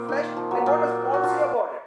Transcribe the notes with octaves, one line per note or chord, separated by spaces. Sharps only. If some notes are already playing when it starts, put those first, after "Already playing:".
Already playing: A#2 A#3 C4 F4
D#3
F3
F#3
A#2 A#3
F#4
F3 F4